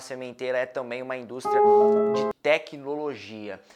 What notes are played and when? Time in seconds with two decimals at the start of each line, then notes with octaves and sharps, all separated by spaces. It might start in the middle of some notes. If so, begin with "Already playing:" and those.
1.45 G#4
1.64 A2
1.80 E5
1.96 E5
2.14 C5